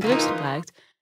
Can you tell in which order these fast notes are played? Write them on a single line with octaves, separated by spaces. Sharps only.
C#3 A#3 F4 E3 D#4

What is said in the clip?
drugs gebruikt.